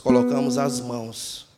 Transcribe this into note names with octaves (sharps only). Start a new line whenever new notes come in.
B3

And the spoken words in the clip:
colocamos as mãos